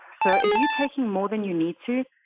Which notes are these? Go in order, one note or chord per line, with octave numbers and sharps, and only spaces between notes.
A5
G5
G#4
A5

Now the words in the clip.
So if you're taking more than you need to,